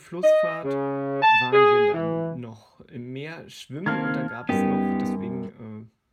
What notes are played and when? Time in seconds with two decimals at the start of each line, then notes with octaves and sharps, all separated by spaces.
0.23 D#5
0.64 C#3
1.22 A5
1.53 G#4
1.93 E3
3.86 D#3 A#3 C4 A5 F6 G#6
4.49 F#2 G3 B3 D#4 G4